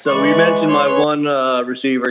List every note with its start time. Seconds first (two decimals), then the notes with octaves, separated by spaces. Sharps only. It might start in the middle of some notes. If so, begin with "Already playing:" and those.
0.07 E3 G#3 B4 D5 C#6
0.69 C#5 C6
0.87 C#3 G#4 B4 C#5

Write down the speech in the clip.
So we mentioned my one uh, receiver.